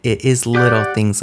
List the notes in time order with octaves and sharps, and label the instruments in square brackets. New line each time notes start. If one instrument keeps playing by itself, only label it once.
[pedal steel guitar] G4 D6 G6 [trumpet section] D5 F#5